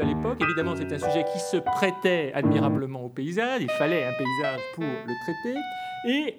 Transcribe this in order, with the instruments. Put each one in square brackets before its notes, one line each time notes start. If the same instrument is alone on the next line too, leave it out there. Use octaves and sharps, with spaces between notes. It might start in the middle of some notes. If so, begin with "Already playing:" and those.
[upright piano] D#2
D#6 F6 G6 B6 D#7 E7
F#2
B4 D5 F#5 G5
F#5 B5
A2 D#3 D4
[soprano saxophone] D#5
B5
E5
C5
A3
A5
F#5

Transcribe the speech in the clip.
à l'époque. Évidemment, c'est un sujet qui se prêtait admirablement au paysage. Il fallait un paysage pour le traiter. Et